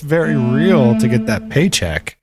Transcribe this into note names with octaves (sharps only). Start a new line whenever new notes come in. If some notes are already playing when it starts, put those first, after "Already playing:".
A3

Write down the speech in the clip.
very real to get that paycheck.